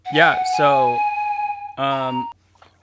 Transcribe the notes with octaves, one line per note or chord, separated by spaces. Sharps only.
F#5
G#5
F#5
G#5
A#5